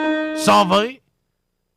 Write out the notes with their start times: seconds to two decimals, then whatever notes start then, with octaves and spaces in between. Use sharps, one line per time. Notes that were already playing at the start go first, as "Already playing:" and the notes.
Already playing: D#4